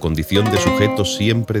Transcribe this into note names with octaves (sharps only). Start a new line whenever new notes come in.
B3
F#4
F3
C4